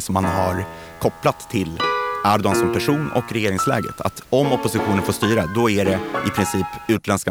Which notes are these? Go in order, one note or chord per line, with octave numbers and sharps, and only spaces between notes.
E2
G#4 B4 B5 D6
A#2
E6
A#3 C#4 A4
A#2 C#3 E4 A4 C#5
C6 F#6 G6
D3 E3 F3 G#3
C3 C#5 C#6 E6 F#6 C7
G#5 A#5 E6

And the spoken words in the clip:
som man har kopplat till Erdogan som person och regeringsläget. Att om oppositionen får styra, då är det i princip utländska